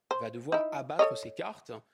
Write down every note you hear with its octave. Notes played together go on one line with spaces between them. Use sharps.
C5
D#4 E4
A4 C#5 D#5